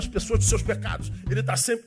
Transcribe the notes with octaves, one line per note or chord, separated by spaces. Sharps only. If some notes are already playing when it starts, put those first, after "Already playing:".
B3
A3
G2
A1
G#2
A#1
G#1
F#3
C3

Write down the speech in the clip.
as pessoas dos seus pecados. Ele está sempre